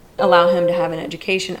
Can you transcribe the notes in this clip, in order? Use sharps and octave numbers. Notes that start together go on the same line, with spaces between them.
C5